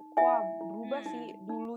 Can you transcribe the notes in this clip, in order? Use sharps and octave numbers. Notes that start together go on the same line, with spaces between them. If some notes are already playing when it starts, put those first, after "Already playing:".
Already playing: D#4
E4 E5 G#5
E4
D#4
D#4